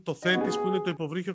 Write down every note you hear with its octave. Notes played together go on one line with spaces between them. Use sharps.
D#5
F#4
B3
G#4